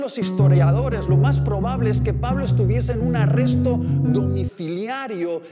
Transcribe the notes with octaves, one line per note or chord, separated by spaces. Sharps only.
F#3
C#3
C#2
C#2
F#3
C#3
C#2
C#2
F#3
B2
C#2
C#2
F#3
B2
C#2
C#2
E3
C#3
B3
F#2
E3
C#3
B3
F#2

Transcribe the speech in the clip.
los historiadores, lo más probable es que Pablo estuviese en un arresto domiciliario